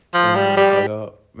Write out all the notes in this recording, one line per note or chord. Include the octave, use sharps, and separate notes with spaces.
F3
G3
G3